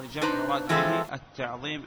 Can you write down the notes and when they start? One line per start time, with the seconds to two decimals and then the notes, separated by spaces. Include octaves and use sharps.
0.22 D4 D#4 B4 C5 A#5
0.69 E3 F3 G#3 C4 A4 E5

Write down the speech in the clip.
الجمع يراد به التعظيم